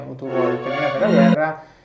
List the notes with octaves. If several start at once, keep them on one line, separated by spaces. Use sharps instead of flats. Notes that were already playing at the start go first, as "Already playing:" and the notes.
B3 F4 F#4 A4 C#5
C#5 D5 F5 F#5 C#6
F3 A3 B4 C5 F6 A#6